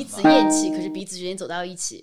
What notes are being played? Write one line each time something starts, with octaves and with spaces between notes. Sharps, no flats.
D#4 G5